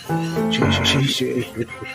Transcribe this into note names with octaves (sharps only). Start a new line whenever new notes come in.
E3
A3
F#1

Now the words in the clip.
Sí, sí, sí, sí.